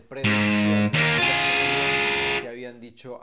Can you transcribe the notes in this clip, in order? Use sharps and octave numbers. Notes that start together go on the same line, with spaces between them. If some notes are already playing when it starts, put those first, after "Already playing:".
G#2
D#2 A#3
F4 G#4